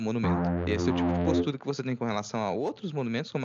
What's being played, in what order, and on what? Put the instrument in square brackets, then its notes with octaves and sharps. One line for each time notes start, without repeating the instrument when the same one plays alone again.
[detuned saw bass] F2